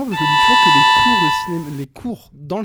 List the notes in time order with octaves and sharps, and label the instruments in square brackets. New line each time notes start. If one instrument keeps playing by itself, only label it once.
[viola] A5 B5